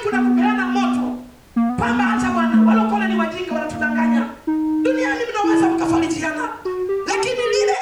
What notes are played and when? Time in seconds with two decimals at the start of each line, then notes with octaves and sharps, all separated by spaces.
0.12 B3
1.56 A#3
1.70 B3
1.81 A#3
1.94 B3
2.06 A#3
2.17 B3
2.30 A#3
2.53 A3
3.51 A#3
4.47 D#4
5.44 E4
6.65 F#4
6.89 G4
7.38 G#4